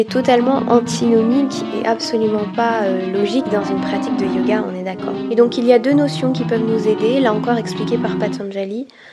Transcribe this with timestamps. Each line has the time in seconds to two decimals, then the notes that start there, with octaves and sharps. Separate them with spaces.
0.09 F#3
0.16 A#3
0.24 F3
0.39 G3 B3
0.55 F#3 A3
0.70 F3 A3
0.85 E3 A#3
0.97 C4
1.01 F3
1.08 C#4
1.16 F#3
1.20 D4
1.32 G#3 F4
1.48 F4
1.54 A3 E4
1.77 F4
1.88 E4
2.01 D#4
2.24 A3
2.38 F#3
2.55 G#3
2.69 A3 F4
2.82 F4
2.85 B3
3.00 A#3
3.15 G#3 F4
3.27 E4
3.38 D#4
3.46 F#3
3.50 D4
3.62 F3 C4
3.77 F#3 D#4
3.85 D4
3.92 G3 C#4
3.99 C4
4.07 A3 B3
4.18 F#3
4.23 F3
4.30 B3
4.39 F#3
4.94 G#3
4.99 G3 C#4
5.14 C4
5.45 F3
5.91 D#3
6.15 E3
6.37 E3 A#3
6.53 F3 B3
6.68 F#3 C#4
6.84 D4
6.94 F#3
6.98 D4
7.07 F3
7.14 C#4
7.18 F3
7.29 E3 C4
7.44 E3 B3
7.61 F#3
7.75 E3 C#4
7.87 F3
7.91 B3
7.99 F#3
8.06 C4
8.10 E3
8.21 C4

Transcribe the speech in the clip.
est totalement antinomique et absolument pas euh, logique dans une pratique de yoga, on est d'accord. Et donc il y a deux notions qui peuvent nous aider, là encore expliquées par Patanjali